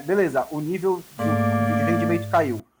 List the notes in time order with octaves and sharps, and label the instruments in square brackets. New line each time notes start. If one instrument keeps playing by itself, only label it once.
[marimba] G#2 [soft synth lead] A3 [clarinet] A#3 [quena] D5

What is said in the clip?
Beleza, o nível do, de rendimento caiu.